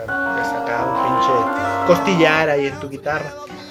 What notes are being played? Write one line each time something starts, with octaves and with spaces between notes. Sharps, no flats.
C#4 F#5
A#3
D4
A#3
E4
C4
F4
C#4
D4 F5
A#3 E5
C#4 E5
A3
C4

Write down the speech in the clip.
Ves acá un pinche costillar ahí en tu guitarra.